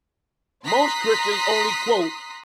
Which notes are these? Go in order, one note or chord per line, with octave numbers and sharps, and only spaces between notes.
A#5 C6 D#6 F#6 B6 C7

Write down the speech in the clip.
Most Christians only quote,